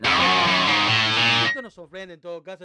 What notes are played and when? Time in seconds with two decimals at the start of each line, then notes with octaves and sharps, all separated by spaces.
0.05 F2
0.20 F2
0.25 F#2
0.47 F#2
0.67 G#2
0.88 A2
1.17 A#2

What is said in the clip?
No, que el sufrimiento nos sorprende en todo caso.